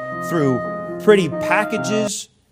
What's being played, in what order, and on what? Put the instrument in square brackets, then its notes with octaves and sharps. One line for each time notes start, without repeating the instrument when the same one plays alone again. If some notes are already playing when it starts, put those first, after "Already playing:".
Already playing: [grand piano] C3 C4 [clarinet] D#5
[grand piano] F3 F4
F3 F4
G#3 G#4
F3 F4
F3 F4
[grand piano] D#3 D#4 [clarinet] D#5
[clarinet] F5
[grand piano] C3 C4
[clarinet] D#5